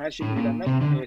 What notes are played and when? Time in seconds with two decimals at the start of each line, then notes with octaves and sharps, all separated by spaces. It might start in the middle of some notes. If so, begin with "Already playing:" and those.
0.22 A2
0.36 A#2
0.66 C3
0.81 D3